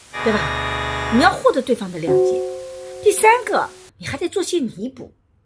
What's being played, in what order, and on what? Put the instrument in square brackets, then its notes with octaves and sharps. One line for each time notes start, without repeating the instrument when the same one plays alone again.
[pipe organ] D2 B2 G#4 D5 A#6
[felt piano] F#4 C5